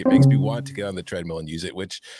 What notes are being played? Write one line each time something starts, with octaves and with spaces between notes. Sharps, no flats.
C4
C#4
C#3